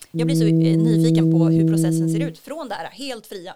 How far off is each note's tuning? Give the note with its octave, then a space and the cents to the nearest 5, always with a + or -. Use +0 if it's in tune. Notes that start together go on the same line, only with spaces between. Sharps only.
E3 -25